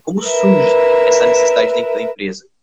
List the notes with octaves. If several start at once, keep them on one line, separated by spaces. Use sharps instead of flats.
A#4 B4 E5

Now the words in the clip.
Como surge essa necessidade dentro da empresa?